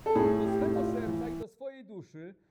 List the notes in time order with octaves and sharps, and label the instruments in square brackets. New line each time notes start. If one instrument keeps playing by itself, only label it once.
[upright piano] A4
A2 G#4
G4
A2
F4
E3